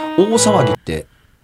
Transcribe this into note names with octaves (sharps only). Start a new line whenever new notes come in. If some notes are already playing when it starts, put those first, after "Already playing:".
Already playing: D#4
A2 E3 B4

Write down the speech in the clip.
大騒ぎって、